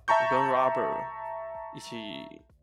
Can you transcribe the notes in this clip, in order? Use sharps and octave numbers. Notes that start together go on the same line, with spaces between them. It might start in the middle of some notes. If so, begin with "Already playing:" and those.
E5 A5 A#5 C#6 G6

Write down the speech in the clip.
我跟 Robert 一起